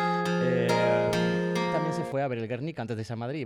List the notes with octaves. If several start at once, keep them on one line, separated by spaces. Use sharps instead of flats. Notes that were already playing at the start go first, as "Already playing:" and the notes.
Already playing: F3 G#4
F3
G#3 A#4
F3
A#3